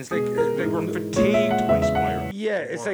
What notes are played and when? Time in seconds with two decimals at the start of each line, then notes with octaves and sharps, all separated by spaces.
0.11 B2 G#3 G#4
0.38 A#4
0.64 G#2 E3 G#3
1.16 A#2 G#3 C#5
1.34 E5
1.51 F#5
1.69 E2 C#3 G#3 E5
1.82 E5
1.95 F#5